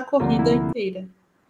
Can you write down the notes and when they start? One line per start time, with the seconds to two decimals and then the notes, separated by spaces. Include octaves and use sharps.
0.20 D2 C3 F3 A#3 F4
0.39 E4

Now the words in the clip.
corrida inteira.